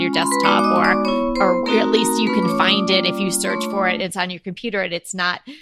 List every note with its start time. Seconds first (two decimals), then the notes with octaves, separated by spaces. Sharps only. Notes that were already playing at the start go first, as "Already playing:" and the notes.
Already playing: G#3 C#4 F4
0.13 B5
0.22 C6
0.31 B4 B5
0.43 G#3 B3 D#4 F#4 D5 D6
0.59 D6
0.64 D#5 D#6
0.76 C#6
0.84 D5 D6
1.05 B3 E4 C#5 C#6
1.35 C5 C6
1.66 A3 C4 D#4 F#4 A#4 A#5
1.97 A#4 A#5
2.27 A3 C#4 F4 B4 B5
2.42 D6
2.48 C#5 C#6
2.63 D#6
2.68 D5 D6
2.88 G3 A#3 C#4 F4
3.45 C6
3.50 A3 D4 F4 C#5 C#6
3.70 D5 D6